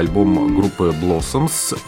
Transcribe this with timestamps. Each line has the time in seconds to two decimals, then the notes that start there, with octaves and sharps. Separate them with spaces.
0.12 D#4
0.38 D4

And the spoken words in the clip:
альбом группы Blossoms